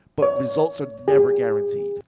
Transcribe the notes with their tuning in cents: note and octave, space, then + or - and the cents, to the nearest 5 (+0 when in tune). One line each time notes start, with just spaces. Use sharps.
C#5 +25
G#4 -40